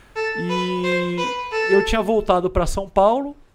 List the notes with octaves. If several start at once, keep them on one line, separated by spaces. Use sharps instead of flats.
A4
B4
C5
B4
A4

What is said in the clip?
E eu tinha voltado para São Paulo.